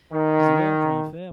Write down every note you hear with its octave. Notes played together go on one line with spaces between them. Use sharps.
D#3